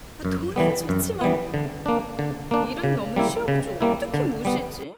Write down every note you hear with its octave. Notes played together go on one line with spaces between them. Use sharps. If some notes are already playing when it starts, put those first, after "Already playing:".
F#2
E3 G3 B3
F#2
E3 G3 B3
D3
A#3 D4
D3
A#3 D4
C#3
G3 A#3 E4
C#3
G3 A#3 E4
D3
G3 B3